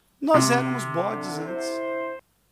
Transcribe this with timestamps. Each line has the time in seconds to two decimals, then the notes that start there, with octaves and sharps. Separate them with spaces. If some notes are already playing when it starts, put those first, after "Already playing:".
0.34 C3
1.06 D3
1.45 E4 C5